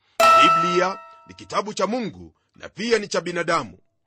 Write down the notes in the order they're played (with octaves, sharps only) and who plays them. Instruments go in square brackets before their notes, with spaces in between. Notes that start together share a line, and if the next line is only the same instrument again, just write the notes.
[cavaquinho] E5 A#5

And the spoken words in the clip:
Biblia ni kitabu cha mungu na pia ni cha binadamu.